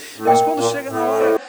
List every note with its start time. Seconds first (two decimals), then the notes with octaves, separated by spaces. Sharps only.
0.17 A2
0.25 A#2 A#4 D#5 G5
0.57 A#2
0.88 A2
1.20 G#4 C5 D#5